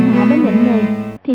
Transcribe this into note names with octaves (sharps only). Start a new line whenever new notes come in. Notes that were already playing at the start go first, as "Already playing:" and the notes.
Already playing: B2 F#3 A3
B3
A2 G#3 A3